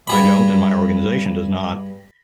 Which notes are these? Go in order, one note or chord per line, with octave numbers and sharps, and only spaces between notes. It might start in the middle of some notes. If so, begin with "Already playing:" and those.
G2 G#4 B5